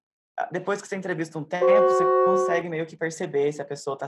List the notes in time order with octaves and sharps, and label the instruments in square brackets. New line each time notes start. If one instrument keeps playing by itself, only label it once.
[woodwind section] F#4 [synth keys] C5